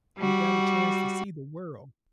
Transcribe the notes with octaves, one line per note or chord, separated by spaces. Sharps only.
G3 F#4